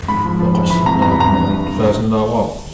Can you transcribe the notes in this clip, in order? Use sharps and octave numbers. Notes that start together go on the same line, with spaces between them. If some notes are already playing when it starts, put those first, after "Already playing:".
G#2 B5
F3
F3
G#2
E3 B5
C3 A#5
E2 A#5
B5
E2 A#5
G2
E3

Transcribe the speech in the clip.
оқарсиннаа иммақалин тусаасиннааваа